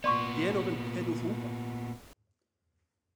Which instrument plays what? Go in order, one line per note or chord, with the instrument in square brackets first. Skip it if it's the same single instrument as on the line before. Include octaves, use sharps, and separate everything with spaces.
[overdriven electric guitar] A#2 B3 [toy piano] D5 C6 C#6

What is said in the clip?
de er noen pedofober?